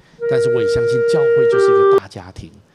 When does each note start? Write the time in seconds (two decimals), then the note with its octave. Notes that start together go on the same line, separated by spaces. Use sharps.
0.21 A#4
1.52 G4